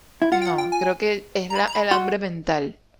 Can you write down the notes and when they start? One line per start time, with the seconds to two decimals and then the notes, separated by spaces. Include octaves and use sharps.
0.22 E4
0.32 F4 F#5
0.42 G5
0.45 F#5
0.58 G5
0.72 G#5
1.50 A#5
1.55 B5
1.67 A#5
1.73 B5
1.91 F#4 C6